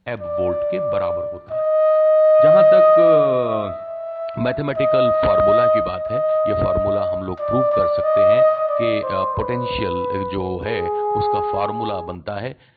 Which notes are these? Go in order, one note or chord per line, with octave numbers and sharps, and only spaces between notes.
D5
D#5
E5
D#5
D#5
D5
D5
D#5
D#5
D5
C5
B4
G#4